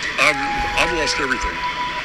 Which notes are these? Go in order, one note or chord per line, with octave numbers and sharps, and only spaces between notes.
G#5
B4
B5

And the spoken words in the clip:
I've I've lost everything.